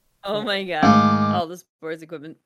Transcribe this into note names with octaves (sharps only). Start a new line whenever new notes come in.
G#2 D#3 G#3 A3 D6